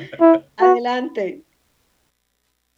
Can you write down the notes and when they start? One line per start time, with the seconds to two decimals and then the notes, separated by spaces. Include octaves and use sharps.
0.21 E4
0.61 F#4